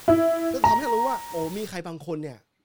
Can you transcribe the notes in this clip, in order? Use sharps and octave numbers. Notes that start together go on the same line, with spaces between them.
E4
A#5